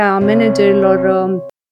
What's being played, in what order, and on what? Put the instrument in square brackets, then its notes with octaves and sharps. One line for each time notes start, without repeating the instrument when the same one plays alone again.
[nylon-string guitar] C3 [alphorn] C#5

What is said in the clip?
a managerilor uh,